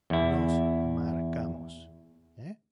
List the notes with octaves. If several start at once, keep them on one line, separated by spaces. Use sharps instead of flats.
E2 E4